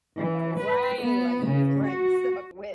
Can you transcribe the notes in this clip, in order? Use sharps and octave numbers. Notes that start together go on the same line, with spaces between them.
E3
B4
B3
C#3
F#4